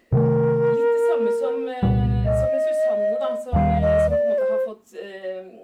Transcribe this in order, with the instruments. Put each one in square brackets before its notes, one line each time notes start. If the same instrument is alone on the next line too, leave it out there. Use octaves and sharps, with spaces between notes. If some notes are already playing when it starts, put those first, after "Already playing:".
[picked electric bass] C3 D#3 A3 [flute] A#4
[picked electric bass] C2 A#2 G3
[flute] D#5
[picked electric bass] D#2 D#3 G3 [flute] F5
[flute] D#5
D5
C5